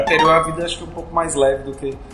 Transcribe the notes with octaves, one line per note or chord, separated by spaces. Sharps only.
A5
C6
A#5
C#6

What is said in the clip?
No interior a vida acho que é um pouco mais leve do que